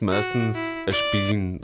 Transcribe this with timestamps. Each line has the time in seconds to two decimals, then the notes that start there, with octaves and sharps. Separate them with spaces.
0.11 F#4
0.55 E4
0.92 D5